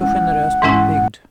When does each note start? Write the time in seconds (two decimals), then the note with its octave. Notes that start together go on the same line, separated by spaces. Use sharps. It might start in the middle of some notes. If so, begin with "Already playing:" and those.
Already playing: E3 G#3 C#4 E4 F#5
0.62 G#2 E3 G#3 C#4 E4